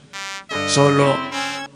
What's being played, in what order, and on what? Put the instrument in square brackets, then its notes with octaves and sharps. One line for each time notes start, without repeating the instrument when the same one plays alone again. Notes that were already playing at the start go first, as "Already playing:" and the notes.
[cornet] G3
[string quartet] G2 D3 [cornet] D#5
[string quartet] C4 E4
[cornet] C4 [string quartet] C#4 E6 G#6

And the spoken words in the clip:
solo